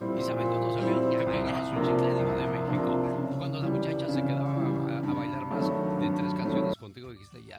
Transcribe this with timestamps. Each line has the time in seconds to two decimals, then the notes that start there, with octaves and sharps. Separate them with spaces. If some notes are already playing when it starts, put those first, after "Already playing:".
Already playing: A#2 G3 C4 E4
0.31 A#2
0.79 G3 C4 E4
1.26 C2
1.73 C3 F3 A#3 D4
2.20 C2
2.67 C3 F3 A#3 D4
3.14 C#3
3.62 E3 G3
4.08 C#3
4.56 E3 G3
5.03 G2
5.51 D#3 F#3 A3
5.97 G2
6.44 D#3 F#3 A3